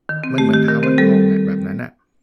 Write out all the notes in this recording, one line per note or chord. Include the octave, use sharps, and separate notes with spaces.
D#3
C4
A3 G4
D#3 G4
D#3 A#4
C4 C5
G3 A4